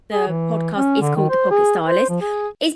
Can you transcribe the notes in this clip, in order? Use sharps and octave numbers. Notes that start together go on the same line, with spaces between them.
G#4
E3
C#4
D3
D#3
C5
G#4
C5
F3
G#4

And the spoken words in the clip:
the podcast is called The Pocket Stylist is